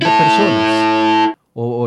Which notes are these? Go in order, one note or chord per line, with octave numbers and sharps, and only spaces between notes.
E4 A4